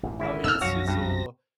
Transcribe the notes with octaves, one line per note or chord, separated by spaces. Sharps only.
A1 G2 A#2
G#1 A#2 C#3 E4
A#2 C4 D#4 A4 E6 F6
B1 F#2 F3 F#4 C#5 F5 A#6
G2